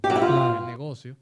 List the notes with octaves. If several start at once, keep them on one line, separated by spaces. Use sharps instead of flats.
G4
F#3
E4
F4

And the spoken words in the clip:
para crecer Claro. el negocio.